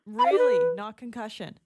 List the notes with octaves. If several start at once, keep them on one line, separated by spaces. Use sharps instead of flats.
B5
F5
G4
B4